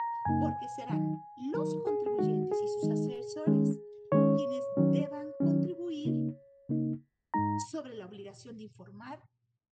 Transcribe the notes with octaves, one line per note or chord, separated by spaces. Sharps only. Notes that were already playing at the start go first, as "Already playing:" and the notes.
Already playing: A#5
F#2 C#3 A#3 D#4 G#5
D#3 F#3 D#4
D#3 F#3 D#4 A#4
G#4
G#4
D#3 G#3 D#4 F#4
G#4
D#3 G#3 D#4
D#3 G#3 C#4
D#3 G#3 C#4 C#5
D#3 F#3 C#4
D#3 F#3 C#4
C#3 A#3 D#4
C#3 A#3 D#4
G#2 G#3 D#4 A#5